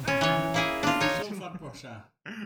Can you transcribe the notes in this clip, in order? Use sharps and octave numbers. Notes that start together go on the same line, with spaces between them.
C#4
E3 C#5
A#3 E4 G#4
D4 F4
D#4 C#5